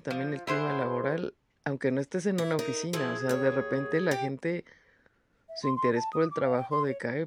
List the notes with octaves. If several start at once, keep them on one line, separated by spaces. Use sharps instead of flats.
F3
E4 G#4 C5 F#5
E4
D#4 A#4
E3 F3 E4 G#4
D#2 C#5
G4 G5
E5
C6
C6
A5
D#6
D6
F5
G5
C6
C#5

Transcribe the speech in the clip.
también el clima laboral, aunque no estés en una oficina. O sea, de repente la gente, su interés por el trabajo decae